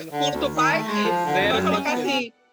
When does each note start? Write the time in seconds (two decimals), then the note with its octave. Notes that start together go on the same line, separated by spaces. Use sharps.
0.12 D3
0.33 D2
0.54 D#3
0.73 A3
0.88 G#3
1.04 F3
1.26 D3
1.41 F2
1.53 F#2
1.71 C#4
1.87 B3
2.05 C#4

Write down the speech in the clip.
quando tu faz, Zero vai colocar sentido. assim,